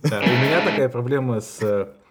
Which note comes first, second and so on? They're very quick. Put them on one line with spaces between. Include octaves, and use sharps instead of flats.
C#3 A3 G#2 G#3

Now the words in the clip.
Да, у меня такая проблема с